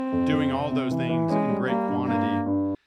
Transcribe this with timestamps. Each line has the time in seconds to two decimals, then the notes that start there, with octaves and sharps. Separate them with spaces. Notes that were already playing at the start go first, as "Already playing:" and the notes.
Already playing: C4
0.12 F2
0.31 F2
0.51 C3
0.70 C3
0.91 E3
1.09 E3
1.29 G#3 C#4
1.49 G3
1.68 G3 A#3
1.88 G2
2.07 G2 A#3
2.26 G2
2.46 G2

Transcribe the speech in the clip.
doing all those things in great quantity.